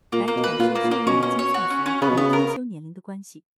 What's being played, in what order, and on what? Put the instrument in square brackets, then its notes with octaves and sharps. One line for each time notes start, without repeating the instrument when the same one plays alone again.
[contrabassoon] A#2 [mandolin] A#3
[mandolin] A#3
[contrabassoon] B2
[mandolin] B4
[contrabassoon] A#2 [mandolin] F4
[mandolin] A#3
[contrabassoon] A#2
[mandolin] A#3
[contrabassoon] B2 [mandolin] C#4
[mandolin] C#4
C#5
F#4
C#4
C#4
[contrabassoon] C#3 [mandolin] B3
[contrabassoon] B2
[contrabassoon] C#3 [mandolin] B3
[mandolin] A#4